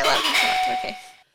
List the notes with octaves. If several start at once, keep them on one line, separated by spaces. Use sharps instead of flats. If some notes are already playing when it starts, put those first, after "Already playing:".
A4
C#6
B5
F#5